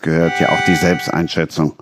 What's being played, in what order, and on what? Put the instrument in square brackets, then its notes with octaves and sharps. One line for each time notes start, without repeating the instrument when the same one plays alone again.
[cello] G4 F#5